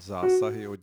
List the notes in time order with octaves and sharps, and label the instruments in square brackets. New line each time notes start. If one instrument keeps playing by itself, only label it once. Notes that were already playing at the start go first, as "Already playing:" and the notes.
[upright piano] F#4